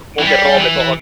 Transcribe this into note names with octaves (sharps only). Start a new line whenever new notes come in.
E3
G3
E3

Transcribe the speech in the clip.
munkin rooli tuohon.